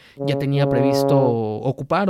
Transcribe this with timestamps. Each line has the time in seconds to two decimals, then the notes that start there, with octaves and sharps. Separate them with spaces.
0.19 C#3
0.55 C#3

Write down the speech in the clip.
ya tenía previsto ocupar